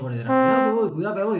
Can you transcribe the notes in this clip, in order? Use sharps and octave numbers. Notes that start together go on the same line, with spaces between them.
C4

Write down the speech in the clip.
por detrás, cuidado que voy, cuidado que voy.